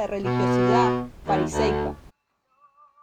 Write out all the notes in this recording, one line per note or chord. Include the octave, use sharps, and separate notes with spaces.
B2
D#2
D2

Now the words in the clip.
de religiosidad fariseica